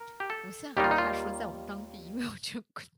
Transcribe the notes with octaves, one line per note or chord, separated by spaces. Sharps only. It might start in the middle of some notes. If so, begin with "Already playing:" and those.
Already playing: A#4
G4
A4
D#2 D#3 G3 A#3 D#4 G4
F4
D#4
F4